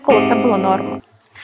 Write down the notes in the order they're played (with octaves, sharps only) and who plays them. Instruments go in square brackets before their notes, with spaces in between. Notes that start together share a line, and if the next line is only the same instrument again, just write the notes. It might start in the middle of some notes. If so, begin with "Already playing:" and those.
[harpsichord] G#2 C3